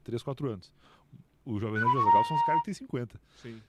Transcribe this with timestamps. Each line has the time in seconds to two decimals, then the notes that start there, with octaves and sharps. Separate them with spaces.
1.76 F#6
1.85 B5
1.95 C#6
2.04 A#5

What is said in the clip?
3, 4 anos. O Jovem Nerd e o Azaghal são os caras que têm 50, Sim.